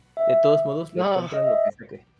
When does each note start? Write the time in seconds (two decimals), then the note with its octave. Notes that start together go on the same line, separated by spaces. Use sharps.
0.17 E5
1.34 D#5
1.44 E5